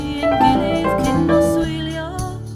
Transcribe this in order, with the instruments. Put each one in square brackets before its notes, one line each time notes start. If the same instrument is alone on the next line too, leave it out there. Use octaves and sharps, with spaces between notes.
[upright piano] E5
G5
C4 A5
G3 G5
E3 E5
G3 C5
C4
C5
E3
E3 D5
E3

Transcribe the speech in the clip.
yn gilydd cyn oswylio